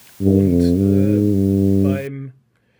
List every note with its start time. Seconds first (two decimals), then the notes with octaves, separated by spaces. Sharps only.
0.21 G2
0.49 F2
0.77 G2
1.05 G#2
1.33 G2